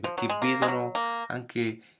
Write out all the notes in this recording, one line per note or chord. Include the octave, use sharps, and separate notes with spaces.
F3
F#3
G#3
A#3
G#3
F#3
A#3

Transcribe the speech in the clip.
Perché vedono anche